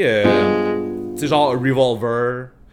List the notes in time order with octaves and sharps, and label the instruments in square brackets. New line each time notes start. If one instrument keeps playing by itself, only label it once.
[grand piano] G2 F3 B3 [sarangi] G#3